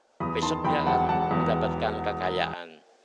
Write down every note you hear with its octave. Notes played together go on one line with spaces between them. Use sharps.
E2 B5 D#6
D#3 A5 C6
E2 G5 B5
E1 F#5 A5
E1 F#5 A5
E2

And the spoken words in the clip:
besok dia akan mendapatkan kekayaan.